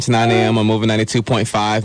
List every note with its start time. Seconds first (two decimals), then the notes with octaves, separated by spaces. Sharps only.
0.14 G5
0.21 F5
0.29 F#4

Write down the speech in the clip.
to 9 a.m. on Moving 92.5.